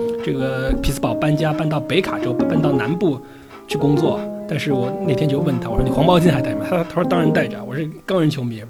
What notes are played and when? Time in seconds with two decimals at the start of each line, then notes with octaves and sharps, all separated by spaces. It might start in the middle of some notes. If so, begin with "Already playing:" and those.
Already playing: A#3
0.39 C4
0.72 C#4
1.05 D#4
1.39 D#4
2.06 D#4
2.22 F4
2.39 C#4
2.55 C#4
2.63 F4
2.72 G#4
3.71 G#4
3.79 A#4
3.88 G4
3.96 F4
4.04 G#3
4.70 G3
5.04 G3
5.38 F3
5.70 G3
5.78 C4
5.87 C#4
5.96 C4
6.04 D#4
6.15 D#4
6.26 C#4
6.36 D#4
7.04 C4
7.13 A#3
7.25 G#3